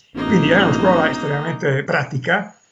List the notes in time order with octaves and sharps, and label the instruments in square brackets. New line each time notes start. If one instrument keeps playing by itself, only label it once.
[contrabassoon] D1 [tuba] A1 [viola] A#3 D#4